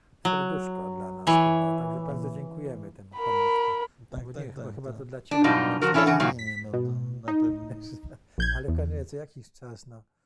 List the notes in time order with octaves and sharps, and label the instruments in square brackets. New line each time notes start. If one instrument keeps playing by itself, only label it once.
[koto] F#3
E3 C#5
[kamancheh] A#4 B5
[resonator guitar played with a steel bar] D4
F#2 B2 G3 D4 D#4 F4
F3 F#4 A#4
C#4 D4 E4 F4 A4 C#5
E3 C#4 F#5
G2 A#2 D#3 F#3
[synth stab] B6
B2
D#4
A#1 G6 G#6
E2